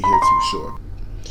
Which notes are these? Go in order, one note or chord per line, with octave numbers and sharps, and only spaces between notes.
B5
A#5
C6